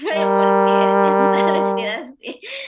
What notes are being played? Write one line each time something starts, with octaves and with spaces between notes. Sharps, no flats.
G3 A#4